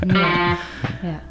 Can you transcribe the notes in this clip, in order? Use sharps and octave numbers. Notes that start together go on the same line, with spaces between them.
G3
F3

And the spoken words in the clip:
Ja. Ja.